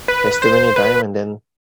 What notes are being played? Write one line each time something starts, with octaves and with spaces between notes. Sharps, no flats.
B4
C5
B4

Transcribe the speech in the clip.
testimony time, and then